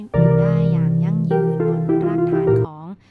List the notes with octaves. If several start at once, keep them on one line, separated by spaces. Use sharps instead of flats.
C2 C3 E3 A#4 D5
G4 A#4
F4 A4
E4 G4
F4
F4
E4 G4
A#2 G4 A#4